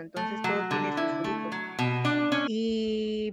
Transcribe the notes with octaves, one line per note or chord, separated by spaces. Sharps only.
A3
F#3
D3
E4
A3
F#3
B2
D4
C#4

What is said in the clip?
entonces todo tiene sus frutos. Y